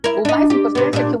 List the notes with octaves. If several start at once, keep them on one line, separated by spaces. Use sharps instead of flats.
E4 A#4
D4 D#4
G4
C3 B3
A#2 D4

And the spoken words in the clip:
O mais importante é que o